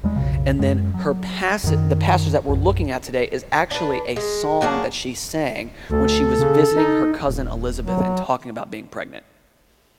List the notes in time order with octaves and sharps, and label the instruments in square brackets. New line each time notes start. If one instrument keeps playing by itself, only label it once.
[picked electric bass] E2 G3 G#3
B1 F2 C#3
F#2 G#3
F#3
F#2 D#3
A#1 F#2
[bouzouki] D4 B4
G#3
F#3 A#3 D4 G#4
[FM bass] D2 [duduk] A4
[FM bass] C#3
D#4
D#1
[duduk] F#3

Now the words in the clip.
And then her pass- the passage that we're looking at today is actually a song that she sang when she was visiting her cousin Elizabeth and talking about being pregnant.